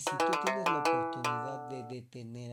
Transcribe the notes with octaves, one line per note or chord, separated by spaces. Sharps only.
F#3
E3
D3
C3
D3
E3
D3